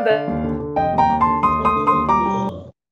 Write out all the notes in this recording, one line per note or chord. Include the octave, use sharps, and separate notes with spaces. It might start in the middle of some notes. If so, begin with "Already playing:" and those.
Already playing: D5 F5
D3
D#2
D3
D3
F1 D#5 G5
D#2
G5 A#5
D#2
A5 C6
D3
D#2 C6 D#6
A3
C6 D#6
D3
C6 D#6
D#2
G3 A#5 D6
G3